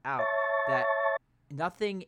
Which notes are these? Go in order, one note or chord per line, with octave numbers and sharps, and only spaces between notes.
C#5 E5 A5 C#6 A6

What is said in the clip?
out that nothing